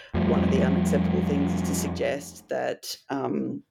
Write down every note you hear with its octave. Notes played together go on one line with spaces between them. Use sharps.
F2 F3 G3 A3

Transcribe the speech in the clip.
One of the unacceptable things is to suggest that um,